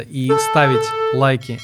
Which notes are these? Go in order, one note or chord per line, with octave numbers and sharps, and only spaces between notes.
A4
A4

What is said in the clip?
и ставить лайки